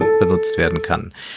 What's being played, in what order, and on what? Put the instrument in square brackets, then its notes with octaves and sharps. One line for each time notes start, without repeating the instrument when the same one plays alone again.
[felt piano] A4